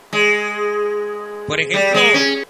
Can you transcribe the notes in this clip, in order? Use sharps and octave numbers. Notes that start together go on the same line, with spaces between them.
G#3
G3
G#3
C#4